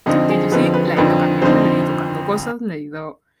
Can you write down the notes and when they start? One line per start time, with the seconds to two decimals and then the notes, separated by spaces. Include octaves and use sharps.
0.06 F2 D3 F3 C4 D#4 D#5
0.29 G#4
0.52 F2 D3 F3 C4 D#4 B4
0.74 B4
0.97 F2 D3 F3 C4 D#4 B4
1.42 F2 D3 F3 C4 D#4 C5